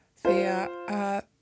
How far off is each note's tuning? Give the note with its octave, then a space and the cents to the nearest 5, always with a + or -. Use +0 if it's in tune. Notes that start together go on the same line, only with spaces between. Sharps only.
F4 +0 C5 +0